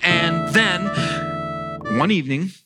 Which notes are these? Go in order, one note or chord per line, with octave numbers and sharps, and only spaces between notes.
E2 D3 A3 E4 E5
E5
D5
E2 D3 A3 E4 E5
A2 A3 E4 D5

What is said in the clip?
and then one evening,